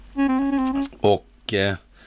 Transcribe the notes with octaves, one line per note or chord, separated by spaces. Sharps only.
C#4
C4
C#4
C#4
C4
C#4